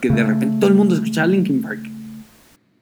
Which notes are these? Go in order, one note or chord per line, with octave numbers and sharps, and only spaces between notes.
C#3 A3